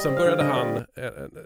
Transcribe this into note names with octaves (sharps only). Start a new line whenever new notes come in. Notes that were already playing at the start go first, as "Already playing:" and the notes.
Already playing: G3 D#5
C4
F5
D3
D3 D#5
G3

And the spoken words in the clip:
sen började han eh,